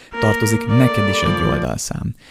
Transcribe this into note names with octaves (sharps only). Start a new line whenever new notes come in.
A#3 A#4
A#3
A#3 D5
A3
G3
F3